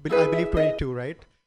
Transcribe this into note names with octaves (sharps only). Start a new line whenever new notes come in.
E4 G#4 B4
E5
D#5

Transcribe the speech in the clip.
I believe, 22, right?